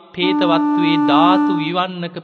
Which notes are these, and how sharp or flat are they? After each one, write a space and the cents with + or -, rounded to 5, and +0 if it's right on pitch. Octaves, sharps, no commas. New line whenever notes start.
D4 +10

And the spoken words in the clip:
පේතවත්වයේ ධාතු විවන්නක